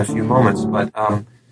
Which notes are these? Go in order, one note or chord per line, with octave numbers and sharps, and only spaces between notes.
A2 D3
G2
A2 F#3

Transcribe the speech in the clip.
a few moments, but um,